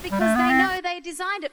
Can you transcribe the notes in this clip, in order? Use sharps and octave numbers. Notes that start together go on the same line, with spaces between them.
G3
A3
B3
C4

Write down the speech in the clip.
because they know they designed it.